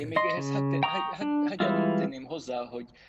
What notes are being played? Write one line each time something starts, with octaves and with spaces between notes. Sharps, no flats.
D#5 C6
C#3
G5 A#5 C#6 D#6
D4
E3 G3 G#3 E4 F4